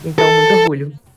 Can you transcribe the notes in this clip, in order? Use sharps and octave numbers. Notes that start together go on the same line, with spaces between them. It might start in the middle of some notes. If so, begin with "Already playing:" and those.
A4